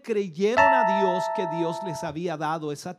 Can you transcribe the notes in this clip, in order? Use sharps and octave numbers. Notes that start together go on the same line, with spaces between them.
E5 A5 A#5